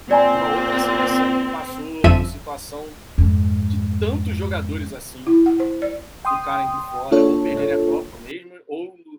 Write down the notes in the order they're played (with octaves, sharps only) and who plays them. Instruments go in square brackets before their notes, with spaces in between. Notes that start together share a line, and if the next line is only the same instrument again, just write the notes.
[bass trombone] A#2 [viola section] C4 [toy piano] D5 G#5 A#5
[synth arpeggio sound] G1 F2 F3 E5 D#7
[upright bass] F2 G#2
[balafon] E4
F#5
C5
D5
[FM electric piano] G5 C6 D#6
A#3 D4 F4 A4 C#5